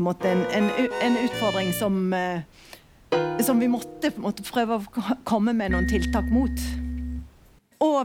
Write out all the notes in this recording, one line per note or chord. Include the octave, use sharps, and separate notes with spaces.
A#2 F3 A#3 A#4 B4
F4 G#4 D#6
G#3 F#4 A#5
A#1 D5
D#3 F4 B4
C#2 B3 A#6